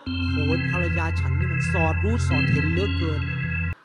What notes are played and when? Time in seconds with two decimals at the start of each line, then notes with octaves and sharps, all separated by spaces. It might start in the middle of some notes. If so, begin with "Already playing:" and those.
0.06 F2 C4
0.28 C3
0.52 E3
0.74 F2
0.96 F2
1.18 C3
1.41 E3
1.63 F2
1.86 F2
2.09 C3
2.31 E3 C4
2.54 F2
2.76 F2 C#4
2.99 C3
3.22 E3
3.43 F2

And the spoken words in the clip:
โอ้ยภรรยาฉันนี่มันสอดรู้สอดเห็นเลือเกิน